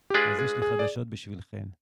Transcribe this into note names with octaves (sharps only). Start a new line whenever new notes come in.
G4
G#3 D4 F4 G#4 B4 D5
G#4
G#4
D5